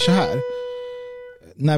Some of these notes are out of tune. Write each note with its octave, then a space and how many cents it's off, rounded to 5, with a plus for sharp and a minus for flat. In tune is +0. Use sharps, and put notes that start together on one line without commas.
B4 -5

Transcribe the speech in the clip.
så här. När